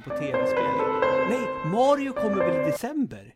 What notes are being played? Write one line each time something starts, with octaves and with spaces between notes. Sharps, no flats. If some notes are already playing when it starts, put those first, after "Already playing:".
D5
C5
B4
A4
C5
D5
D5
C5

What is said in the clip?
på tv-spel i år. Nej, Mario kommer väl i december?